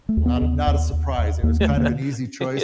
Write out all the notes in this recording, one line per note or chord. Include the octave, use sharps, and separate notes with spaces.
A3
D#2
B3
D#2
D#2
D#2
D#2
D#2 A#3
A3
D3
A#3